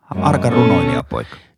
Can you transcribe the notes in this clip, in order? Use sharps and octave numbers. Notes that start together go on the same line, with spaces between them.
F#2 G#3
B2 C#4 A4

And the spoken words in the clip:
Arka runoilijapoika.